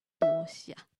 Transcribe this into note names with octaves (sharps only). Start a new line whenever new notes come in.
E5